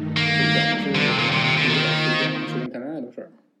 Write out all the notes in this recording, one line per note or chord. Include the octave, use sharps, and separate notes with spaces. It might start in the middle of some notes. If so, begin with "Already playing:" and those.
Already playing: G2 D#3 A3 D#4
A#3
F2 D#3 G3 D4 A4
D3
C3
A#2
C3 D#3 A#3 F4 C5
C3
D3
D#3